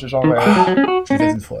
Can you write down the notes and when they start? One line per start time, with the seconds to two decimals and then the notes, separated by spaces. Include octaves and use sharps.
0.24 D#3
0.46 G#3
0.56 F#3
0.67 F#3
0.77 C#4
0.84 G#4
0.88 F#4
1.10 C#4
1.20 D#4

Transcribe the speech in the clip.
J'ai genre. euh, Je l'ai fait une fois.